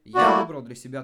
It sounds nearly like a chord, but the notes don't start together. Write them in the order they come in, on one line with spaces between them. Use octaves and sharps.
F#4 D5 A#3 A3 E4